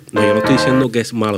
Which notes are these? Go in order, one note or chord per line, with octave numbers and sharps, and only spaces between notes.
A3 C5
D#2
C5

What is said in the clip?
No, yo no estoy diciendo que es malo.